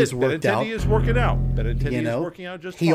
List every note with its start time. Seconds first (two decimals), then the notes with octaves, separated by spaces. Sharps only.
0.78 F1 E2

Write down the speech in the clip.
was worked out. Benintendi out. is working out. Benintendi you know, is working out just he fine.